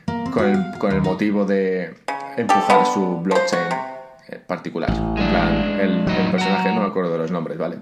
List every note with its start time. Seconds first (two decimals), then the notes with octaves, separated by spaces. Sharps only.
0.08 A#3
0.26 C4
0.38 F#4
0.54 F5
0.75 F5
0.90 D#2
1.04 D#4
2.08 C#3
2.49 G4 A4
2.70 D3 B3
3.31 F3 C5
3.52 F#4
3.71 C3
4.88 A1
5.17 G#3 D4
6.07 E2 A2 F#3 D#4
6.38 F#5 A#5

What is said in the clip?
con el, con el motivo de empujar su blockchain eh, particular. En plan, el, personaje, no me acuerdo de los nombres, ¿vale?